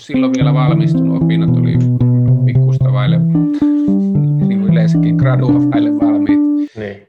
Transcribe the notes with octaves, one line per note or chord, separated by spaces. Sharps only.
C4
D3
E3
C4
E3
B2
B2
B2
C3
C3
C3
E3
D4
D4
G3
D3
G3
E3
D4
C3
D4
D4
D4
D4